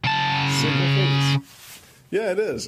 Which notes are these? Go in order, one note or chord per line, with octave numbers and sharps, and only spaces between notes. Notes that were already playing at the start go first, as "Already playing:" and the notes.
C#3 A5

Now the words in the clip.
Simple mm-hmm. things. Yeah, it is.